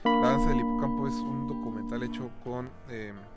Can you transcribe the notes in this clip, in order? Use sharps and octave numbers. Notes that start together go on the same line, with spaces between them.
A#3 D4 B5